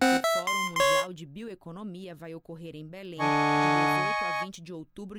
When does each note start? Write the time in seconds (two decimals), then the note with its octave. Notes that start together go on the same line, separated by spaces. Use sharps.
0.01 C4 F#5
0.24 E5
0.47 C6
0.76 C#5 C6
3.20 D3 D#5 G#5 C#6